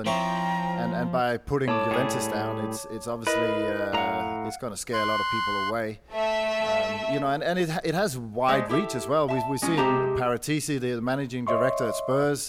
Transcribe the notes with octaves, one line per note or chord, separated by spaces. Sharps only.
F3 C4 E4 C#5 G5 A#5
A2 C#5 A5 D6
A2 G3 G#4
E4 A#4 B4 D#5
A2 F5 F#5 A#5
C6 F#6
A3 E5
G#3 A3 C5 D#5
E4 G4 A4 E5
E5 A5
G#3 C#4 F4
C3 G#3 G4 C5 A5 A#5
C#5 D#5 E5 C6 C#6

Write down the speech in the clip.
And and and by putting Juventus down, it's it's obviously uh, it's going to scare a lot of people away. Um, you know, and, and it it has wide reach as well. We've we've seen Paratici, the managing director at Spurs.